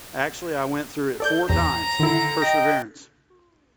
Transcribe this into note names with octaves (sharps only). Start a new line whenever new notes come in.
A4 D5 G6
E2 A#5
D3 D#3 E4
D#5 G5 A#6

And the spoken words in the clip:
Actually, I went through it four times. Perseverance.